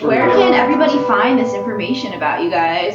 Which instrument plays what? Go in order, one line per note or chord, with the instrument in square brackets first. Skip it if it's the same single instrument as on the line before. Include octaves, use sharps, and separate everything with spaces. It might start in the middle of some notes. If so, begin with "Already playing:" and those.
[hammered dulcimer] G3 B3